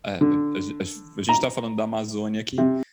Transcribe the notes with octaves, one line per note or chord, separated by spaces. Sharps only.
D3
A#5
C3